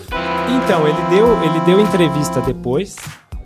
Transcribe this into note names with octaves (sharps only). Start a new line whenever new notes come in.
F3 C4 E4 B4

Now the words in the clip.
Então, ele deu, ele deu entrevista depois.